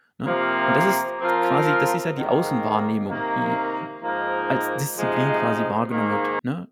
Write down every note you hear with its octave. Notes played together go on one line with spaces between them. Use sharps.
C3 F3 A#3
F3 C4 F4 A#4
G#2 D#3 A#3
C3 D#3 A#3 D#4
G#2 F3 A#3 D#4 A#4
C3 F3 G#3 D#4
G#2 D#3 A#3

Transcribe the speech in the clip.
ne? Und das ist quasi das ist ja die Außenwahrnehmung, die als Disziplin quasi wahrgenommen wird. Ne?